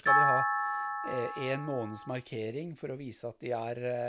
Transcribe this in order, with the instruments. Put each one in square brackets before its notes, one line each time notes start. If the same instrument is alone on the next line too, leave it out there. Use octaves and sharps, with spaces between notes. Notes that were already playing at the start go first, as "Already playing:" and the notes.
[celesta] G#5 C#6 E6 G#6 A6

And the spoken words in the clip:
skal de ha en måneds markering for å vise at de er